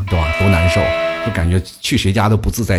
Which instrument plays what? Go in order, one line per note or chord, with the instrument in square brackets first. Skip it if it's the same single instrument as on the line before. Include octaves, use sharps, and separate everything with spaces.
[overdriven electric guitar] E4 G#4
[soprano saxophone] E5